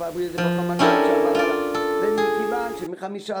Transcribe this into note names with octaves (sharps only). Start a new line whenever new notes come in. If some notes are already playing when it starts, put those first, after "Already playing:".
F3
C#4 D4 E4 G4 A4 A#4
F4 D5
A4
G#4